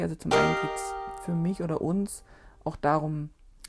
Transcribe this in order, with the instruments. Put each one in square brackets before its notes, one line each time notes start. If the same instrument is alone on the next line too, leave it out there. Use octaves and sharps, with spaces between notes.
[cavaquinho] G4 A#4 D#5 F5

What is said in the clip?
Also zum einen geht's für mich oder uns auch darum,